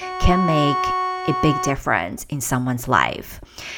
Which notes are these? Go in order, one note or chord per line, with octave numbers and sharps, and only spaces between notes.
F#4 C#6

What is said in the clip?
can make a big difference in someone's life.